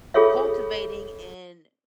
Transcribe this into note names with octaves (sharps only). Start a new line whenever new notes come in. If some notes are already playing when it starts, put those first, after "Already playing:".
F4 G#4 A4 C#5 E5